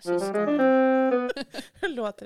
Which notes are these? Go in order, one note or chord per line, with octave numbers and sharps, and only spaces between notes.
F3
G3
G#3
D4
C4
B3